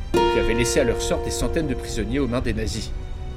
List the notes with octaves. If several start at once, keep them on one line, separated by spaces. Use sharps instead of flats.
F4 A#4